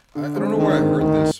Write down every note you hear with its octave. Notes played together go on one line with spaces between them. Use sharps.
D3
G#3 C4
D3 D#3
G#3 C4
D2 D#3